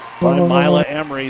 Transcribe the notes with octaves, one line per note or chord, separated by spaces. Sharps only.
F3